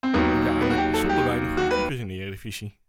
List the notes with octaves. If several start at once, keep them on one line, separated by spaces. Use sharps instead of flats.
C4
D#2 D#3 F#3 B3
B3
F#4
G4
A4
G4
F#4
B4